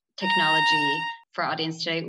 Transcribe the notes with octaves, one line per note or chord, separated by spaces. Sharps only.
A#5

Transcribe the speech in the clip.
technology for our audience today?